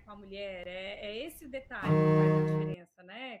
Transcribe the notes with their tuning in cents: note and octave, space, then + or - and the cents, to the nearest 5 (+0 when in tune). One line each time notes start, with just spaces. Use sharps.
D#3 +0 F#3 +0